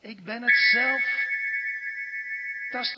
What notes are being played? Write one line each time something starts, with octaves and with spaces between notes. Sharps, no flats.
G#6 A6 B6 C#7